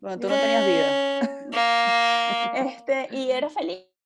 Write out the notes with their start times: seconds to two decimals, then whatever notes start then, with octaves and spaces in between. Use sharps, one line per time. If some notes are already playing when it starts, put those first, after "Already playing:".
0.29 C#4
1.54 A#3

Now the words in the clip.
Bueno, tú no tenías vida. No. Este, y era feliz,